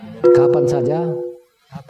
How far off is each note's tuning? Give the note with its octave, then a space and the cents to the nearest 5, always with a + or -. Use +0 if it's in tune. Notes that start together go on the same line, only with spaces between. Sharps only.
F4 +30 B4 +0